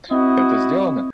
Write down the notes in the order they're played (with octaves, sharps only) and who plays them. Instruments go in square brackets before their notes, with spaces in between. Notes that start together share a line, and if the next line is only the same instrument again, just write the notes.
[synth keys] C4 [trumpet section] E4 F#4 D#5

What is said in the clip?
это сделано.